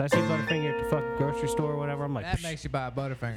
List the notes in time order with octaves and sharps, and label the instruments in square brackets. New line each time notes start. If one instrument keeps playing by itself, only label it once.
[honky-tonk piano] A2 C5 A6
[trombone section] A#3 C4 A#4 [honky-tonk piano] A6 D#7 F7